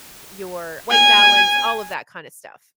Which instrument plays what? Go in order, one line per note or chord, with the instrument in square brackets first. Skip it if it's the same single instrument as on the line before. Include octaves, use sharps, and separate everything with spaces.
[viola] G#5